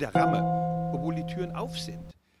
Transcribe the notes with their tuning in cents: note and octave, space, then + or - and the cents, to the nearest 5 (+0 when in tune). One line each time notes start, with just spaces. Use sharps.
E3 +0 C5 -5 F5 +40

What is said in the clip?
der Ramme, obwohl die Türen auf sind.